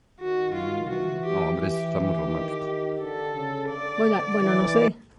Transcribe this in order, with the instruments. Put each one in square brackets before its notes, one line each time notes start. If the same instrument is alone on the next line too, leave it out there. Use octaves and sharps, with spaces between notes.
[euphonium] D#3 [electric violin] F#4
[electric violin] F4
[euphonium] E3 [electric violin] F#4
[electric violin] G4
[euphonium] E3 [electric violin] G4
[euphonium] D#3
[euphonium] D3 [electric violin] A4
[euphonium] C#3
[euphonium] D3 [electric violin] D5
[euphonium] E3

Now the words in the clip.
No, hombre, eso está muy romántico. Bueno, bueno, no sé.